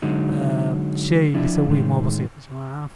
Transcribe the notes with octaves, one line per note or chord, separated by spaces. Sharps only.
D3 F#3 G#3 D#4
F3 D4 E4
A2 D#3 G#3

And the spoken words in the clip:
آه شيء اللي يسويه مو بسيط يا جماعة.